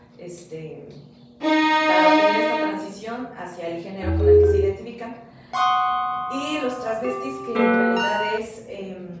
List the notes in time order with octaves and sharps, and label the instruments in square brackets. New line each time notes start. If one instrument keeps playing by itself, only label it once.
[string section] D#4
[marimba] E2
G#4
G4
[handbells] F#5 C6 C#6 D#6 F#6
G4
A#3 G4 A4 B4
A#5 F#6